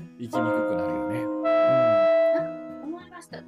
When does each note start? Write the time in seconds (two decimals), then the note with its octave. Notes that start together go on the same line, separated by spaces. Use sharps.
0.33 D#4 C5 F5
1.45 E5